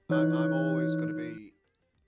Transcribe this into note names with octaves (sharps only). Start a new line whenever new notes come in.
E3 D#4 C#5 F#6